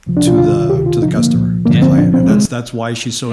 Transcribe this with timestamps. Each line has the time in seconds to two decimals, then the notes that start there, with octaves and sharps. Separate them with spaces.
0.06 D2 C3 F3
0.17 D4
0.27 F4
0.38 D2 C3 D#3 F4
0.70 D2 C3 D#3 G4
0.86 F4
1.02 D#2 D3 F3 D#4
1.17 A#3
1.34 C2 A#2 F3
1.66 G2 D3 F3 A#3
1.82 C4
1.97 C2 A#2 F3 D4
2.13 C4
2.30 C3 G#3